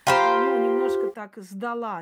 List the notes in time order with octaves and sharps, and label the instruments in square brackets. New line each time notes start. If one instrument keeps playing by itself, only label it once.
[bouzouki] F4 G4 C5 [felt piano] F5 A#5 B5